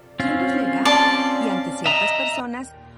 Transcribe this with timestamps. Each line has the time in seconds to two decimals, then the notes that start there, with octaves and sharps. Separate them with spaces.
0.20 C4 C#4 F4
0.85 D5 A5 C6
1.86 D#5 E5 A#5